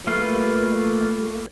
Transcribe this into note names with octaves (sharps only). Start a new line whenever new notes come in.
A3 A#3 F4 B4 F5